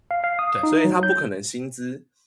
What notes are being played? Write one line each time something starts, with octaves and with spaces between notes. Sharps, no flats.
F5
F5
D#6
D#4
F#3
G6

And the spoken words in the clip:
对，所以他不可能薪资，